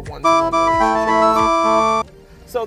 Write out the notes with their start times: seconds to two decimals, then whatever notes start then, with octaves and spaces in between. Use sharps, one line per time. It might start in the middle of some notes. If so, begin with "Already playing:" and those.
0.24 E4 D6
0.52 E4 D6
0.67 B5
0.80 A3 G5
0.95 A5
1.08 E4 B5
1.22 E6
1.36 E4 D6
1.64 A3